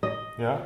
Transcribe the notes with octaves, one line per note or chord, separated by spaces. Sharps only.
D#5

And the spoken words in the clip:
Ja.